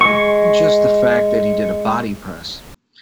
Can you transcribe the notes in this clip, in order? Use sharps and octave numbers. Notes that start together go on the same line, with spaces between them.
G#3 C#6